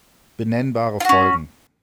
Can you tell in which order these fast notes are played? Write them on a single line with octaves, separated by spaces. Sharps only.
F4 F#4 C#4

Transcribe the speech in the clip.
benennbare Folgen.